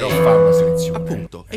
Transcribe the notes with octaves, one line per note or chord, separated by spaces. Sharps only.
F2 E3 C#5 B5